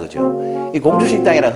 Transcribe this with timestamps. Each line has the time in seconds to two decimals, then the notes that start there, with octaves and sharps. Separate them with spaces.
0.14 C#3 F#3 A#3 C4
0.51 C#4
0.87 A#2 F3 F#3 C4 F4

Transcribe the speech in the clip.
그죠? 이 공주식당이랑